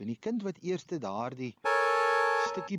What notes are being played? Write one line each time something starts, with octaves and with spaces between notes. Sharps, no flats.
A4 A#4 C#5 G#5 A5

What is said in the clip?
en die kind wat eerste daardie stukkie